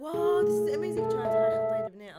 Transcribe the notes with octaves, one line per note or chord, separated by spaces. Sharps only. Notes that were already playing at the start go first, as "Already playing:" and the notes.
B2 G#4
A3
B2
B2 A4
G#3 E5
B2 E5